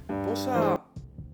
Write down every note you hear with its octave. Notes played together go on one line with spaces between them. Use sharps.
G2
E3 G#3 C5